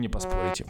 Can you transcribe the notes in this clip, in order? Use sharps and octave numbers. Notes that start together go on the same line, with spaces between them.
F#3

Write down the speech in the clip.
не поспорите.